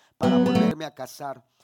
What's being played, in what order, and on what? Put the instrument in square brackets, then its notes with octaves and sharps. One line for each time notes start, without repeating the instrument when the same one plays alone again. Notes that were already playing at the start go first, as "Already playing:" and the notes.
[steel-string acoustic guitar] F#3 B3
B3
F#3 A3